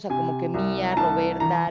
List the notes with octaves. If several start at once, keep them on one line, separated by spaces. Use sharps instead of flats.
C3 G#5
C2
A#5
C2 A5
E3 A#5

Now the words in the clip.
sea, como que Mía, Roberta,